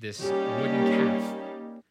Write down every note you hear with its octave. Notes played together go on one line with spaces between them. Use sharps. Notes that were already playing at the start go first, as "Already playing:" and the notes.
G3 A#3 C#4 D#4 G4